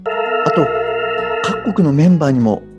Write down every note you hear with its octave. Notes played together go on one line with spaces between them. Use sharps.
A4 A#4 E5 F5